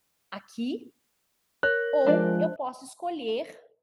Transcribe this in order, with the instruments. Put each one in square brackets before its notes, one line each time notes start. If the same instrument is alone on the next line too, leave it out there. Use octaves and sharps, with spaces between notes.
[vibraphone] A#4 [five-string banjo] C#5 [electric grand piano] F#6
[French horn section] F3 G#3 [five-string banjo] D4 C5 D5